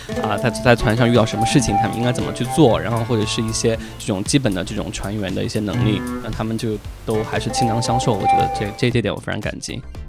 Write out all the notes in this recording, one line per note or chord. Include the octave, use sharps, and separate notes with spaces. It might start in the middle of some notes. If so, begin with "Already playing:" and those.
A3
B3
A3
F#3
E3
F#3
G3
A3
G3
F#3
E3
D3
C3
B2
A2
B2
D3
A3
C4
D4
C4
D4
C4
B3
D3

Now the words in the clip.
啊，在在船上遇到什么事情，他们应该怎么去做，然后或者是一些这种基本的这种船员的一些能力，让他们就都还是倾囊相授。我觉得这这这点我非常感激。